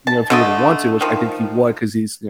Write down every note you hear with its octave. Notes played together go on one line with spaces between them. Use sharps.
A5
D3 A3 D#5
D#3 F3